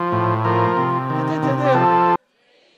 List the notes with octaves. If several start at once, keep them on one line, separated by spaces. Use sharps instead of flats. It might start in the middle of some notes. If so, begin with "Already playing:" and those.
Already playing: F3
A2
F3 A#4
C3
D#3
C3
G4
F3 A4